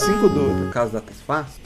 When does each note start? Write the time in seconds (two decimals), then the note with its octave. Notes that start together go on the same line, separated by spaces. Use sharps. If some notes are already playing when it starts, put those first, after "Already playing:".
Already playing: G#4
0.12 G#3
0.30 F#2
0.47 F#2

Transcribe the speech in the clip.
5-12. por causa da fácil.